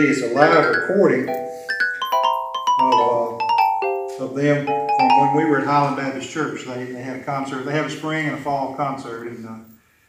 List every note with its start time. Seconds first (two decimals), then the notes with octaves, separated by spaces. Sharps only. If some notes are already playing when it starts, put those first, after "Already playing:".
Already playing: F6
0.37 A6
0.41 G#4 B4 D5 G5 F#6 G#6
0.52 E6 F#6
0.63 F6 G6
0.73 F#6 G#6
1.27 B4 E5 G5
1.69 G6 A6
1.80 F#6 G#6
2.02 C6
2.12 C5 E5 G5 B5
2.24 A#5 C6
2.55 C6
2.67 B5
2.79 A#5
2.92 A5 B5
2.97 A#4 D5 F#5
3.40 A5
3.49 A#5
3.58 G5 A5
3.82 G4 C5 F5
4.67 A4 D5 F5 G#5
4.89 G#5
4.99 G5 A5
5.10 G#5 A#5